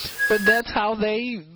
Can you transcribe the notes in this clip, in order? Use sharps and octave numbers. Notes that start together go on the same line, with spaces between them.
G#6